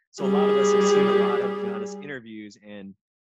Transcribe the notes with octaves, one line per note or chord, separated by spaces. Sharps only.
G3 G#4